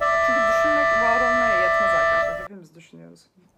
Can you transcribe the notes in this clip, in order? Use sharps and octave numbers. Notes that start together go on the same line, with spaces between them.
D5 E5